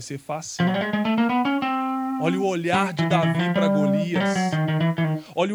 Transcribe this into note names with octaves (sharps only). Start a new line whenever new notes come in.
F3
F#3
G3
G#3
G#3
A3
A#3
B3
C#4
C4
G3
E3
E3
E3
E3
F3
G3
F#3
G3
F#3
D#3
D#3
E3
E3
D#3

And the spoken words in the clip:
ser facinho. Olha o olhar de Davi para Golias. Olha